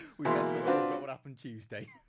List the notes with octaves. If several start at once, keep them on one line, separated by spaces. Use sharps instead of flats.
B2 E3 G#3 A#3 E5 C6
C4 D4 F4 F#4 B4 C5